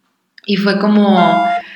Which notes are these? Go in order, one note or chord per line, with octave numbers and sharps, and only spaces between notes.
F5